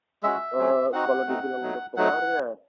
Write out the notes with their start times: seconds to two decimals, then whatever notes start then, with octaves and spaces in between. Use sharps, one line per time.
0.23 G#3 C#4 F#4 E5
0.58 F#3 A3 C#4
0.93 C4 D#4 F#4 F#5
1.27 A3 C4 D#4
1.62 F#3 A3 D#4
1.96 F#3 A3 D#4 F#5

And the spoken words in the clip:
Eh, kalau dibilang berpengaruh ya